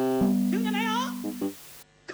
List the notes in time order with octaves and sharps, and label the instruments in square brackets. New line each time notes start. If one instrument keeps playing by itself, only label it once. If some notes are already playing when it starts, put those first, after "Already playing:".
Already playing: [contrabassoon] C3
[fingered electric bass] G3 B3
[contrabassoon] G#2
G2